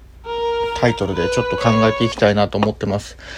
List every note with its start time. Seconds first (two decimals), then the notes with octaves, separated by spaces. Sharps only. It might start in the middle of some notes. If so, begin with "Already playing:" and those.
0.26 A#4
1.14 B4
1.59 C#5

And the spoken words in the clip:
タイトルでちょっと考えていきたいなと思ってます。